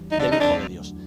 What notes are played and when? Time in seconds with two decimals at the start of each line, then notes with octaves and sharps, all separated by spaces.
0.12 D#4
0.19 D3 D4
0.31 D#4
0.40 F2 D4